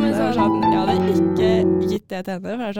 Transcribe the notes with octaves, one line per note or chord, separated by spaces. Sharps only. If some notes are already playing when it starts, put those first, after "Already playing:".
Already playing: A2
E3
A2 B5
E3 A5
F#2 G5
E3
F#2
E3